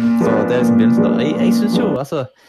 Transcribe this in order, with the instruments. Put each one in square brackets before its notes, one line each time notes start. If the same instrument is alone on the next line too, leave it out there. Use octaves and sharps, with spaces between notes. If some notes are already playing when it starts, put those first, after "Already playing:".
Already playing: [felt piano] A#2
F3 G#3 B3 D4
A#2
F3 G#3 B3 D4
A#2
F3 G#3 B3 D4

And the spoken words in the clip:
så det er liksom begynnelsen. da. Jeg, jeg synes jo, altså,